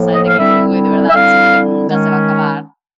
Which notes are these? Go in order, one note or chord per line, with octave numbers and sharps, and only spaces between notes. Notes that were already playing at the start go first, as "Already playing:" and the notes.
Already playing: A2 F3 A#3
D#5
F5
D3 G3 C4 E4 E5
E5
D3 G3 C4 E4 F5
D#3 G#3 C#4